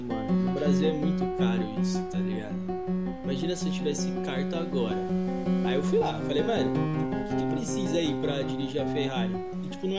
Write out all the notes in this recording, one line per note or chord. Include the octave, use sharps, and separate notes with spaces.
C4
F#3
F#4
F#3
C4
F#3
F#4
F#3
C4
F#3
F#4
F#3
C4
F#3
F#4
F#3
C4
F#3
F#4
F#3
C4
F#3
F#4
F#3
C4
F#3
F#4
F#3
C4
F#3
F#4
F#3
D#3
C3
G#3
C3
D#3
C3
G#3
C3
D#3
C3
G#3
C3
D#3
C3
G#3
C3
C#4
F#3
F#4
F#3
C#4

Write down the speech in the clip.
mano, no Brasil é muito caro isso, tá ligado? Imagina se eu tivesse carta agora. Aí eu fui lá, falei, mano, o que, que precisa aí pra dirigir a Ferrari? E tipo, não